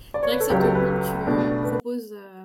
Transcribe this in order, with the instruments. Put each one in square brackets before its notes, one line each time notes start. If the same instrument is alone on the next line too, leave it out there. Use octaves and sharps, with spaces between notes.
[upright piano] D5
C#5
B4
A4
C#2 C#3 F#3 G4
A4
B4
B2 A3 D4
B4